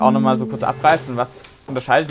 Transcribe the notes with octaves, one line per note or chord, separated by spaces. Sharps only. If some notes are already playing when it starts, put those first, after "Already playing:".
Already playing: A3
C3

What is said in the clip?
auch nochmal so kurz abreißen, was unterscheidet